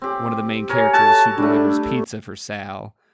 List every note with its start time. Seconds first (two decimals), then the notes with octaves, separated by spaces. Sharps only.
0.02 C4 G4
0.69 A#4 C#5 G#5
0.93 F#4 A4 A5
1.38 G3 A3 D4